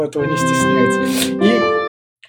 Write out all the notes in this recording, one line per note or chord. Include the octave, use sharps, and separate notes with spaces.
E3 C5
C3
G3
B3
C4
G3
F4 D5
A4